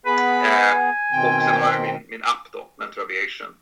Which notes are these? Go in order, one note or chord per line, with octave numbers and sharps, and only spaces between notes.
B3 G#4 B4 B5
G#5
B2 D#3 C4 G5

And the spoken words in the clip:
Eh, och sen har jag min, min app då, Mentor Aviation.